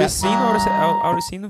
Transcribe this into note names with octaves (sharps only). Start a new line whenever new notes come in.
G2 E3 A#5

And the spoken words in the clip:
Auricino, Aurici- Au- Auricino.